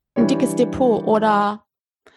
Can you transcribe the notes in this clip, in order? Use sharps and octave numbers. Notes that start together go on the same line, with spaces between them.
E3 G3 D4 G4 C#5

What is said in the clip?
ein dickes Depot oder